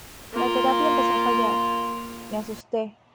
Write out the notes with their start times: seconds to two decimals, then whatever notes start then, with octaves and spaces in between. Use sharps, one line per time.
0.34 A#3 F4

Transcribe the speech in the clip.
La terapia empezó a fallar. Me asusté.